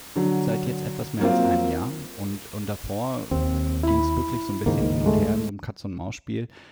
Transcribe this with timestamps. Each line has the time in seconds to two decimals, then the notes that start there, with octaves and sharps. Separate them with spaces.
0.16 D3 F#3
1.20 F#3 A#3 C4 F4
3.31 D#2 C4
3.83 E4 B5
4.66 C#2 G#2 D#3 A#3
5.06 G#3 A3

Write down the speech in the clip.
Seit jetzt etwas mehr als einem Jahr und, und davor ging es wirklich so ein bisschen hin und her in so einem Katz-und-Maus-Spiel.